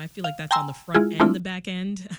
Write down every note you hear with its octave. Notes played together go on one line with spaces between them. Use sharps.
F5
G5 G#5 A#5 C6 E6
G#3 E4 F4 G#4
G#3 A3 C4 D4 E4 F4